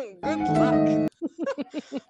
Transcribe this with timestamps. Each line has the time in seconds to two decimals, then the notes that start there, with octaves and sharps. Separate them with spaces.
0.23 G#2 G#5
0.40 F#5
0.47 D#3 A3 D#4
0.55 E5
0.71 G#2 D#5